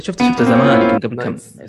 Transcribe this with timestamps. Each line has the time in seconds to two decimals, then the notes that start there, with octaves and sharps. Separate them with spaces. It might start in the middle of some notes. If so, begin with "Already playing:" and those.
0.20 B3
0.38 A#3
0.46 C4
0.55 C#4
0.64 F4
0.72 E4
0.81 F4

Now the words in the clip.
شفته شفته زمان يمكن قبل كم